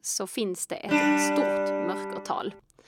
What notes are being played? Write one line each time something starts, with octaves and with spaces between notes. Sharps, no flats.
G3 D4